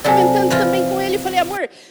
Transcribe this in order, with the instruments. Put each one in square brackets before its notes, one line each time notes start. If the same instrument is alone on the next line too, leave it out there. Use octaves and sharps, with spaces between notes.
[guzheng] C3 F#3 A4 [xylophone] D5 G#5
[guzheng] E3 F3 F4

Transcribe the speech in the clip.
comentando também com ele e falei, amor,